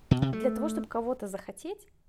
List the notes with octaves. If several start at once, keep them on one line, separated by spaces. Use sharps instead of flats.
B2
C3
A3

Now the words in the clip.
для того, чтобы кого-то захотеть,